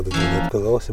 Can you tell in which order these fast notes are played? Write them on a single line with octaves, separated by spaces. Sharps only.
C#4 E3 A#3 F3